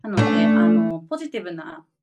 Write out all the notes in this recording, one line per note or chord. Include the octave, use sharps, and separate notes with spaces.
A3 C#4 D4